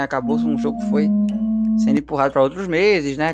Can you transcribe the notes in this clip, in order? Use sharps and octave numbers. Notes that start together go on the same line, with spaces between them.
A#3
G#3
A3